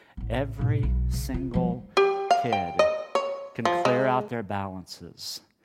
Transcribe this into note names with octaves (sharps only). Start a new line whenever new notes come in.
A1 B3
G#2 B2
B1
C#3
F4
F3 G3
G4
F5
G5
D#5
C#5
F3
G#3